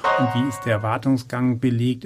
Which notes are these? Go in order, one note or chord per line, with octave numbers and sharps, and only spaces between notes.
C5 C#5 D#5 F#5 A#5